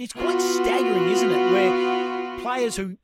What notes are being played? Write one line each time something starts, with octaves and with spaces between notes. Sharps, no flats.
B3 F4 F#4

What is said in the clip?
it's quite staggering, isn't it? Where players who